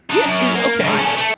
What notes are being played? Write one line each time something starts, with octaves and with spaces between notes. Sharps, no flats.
D4 D#4
F#2
A#3
G2 C#3
C#4 A4
A3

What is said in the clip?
yeah, it, okay. Kind of.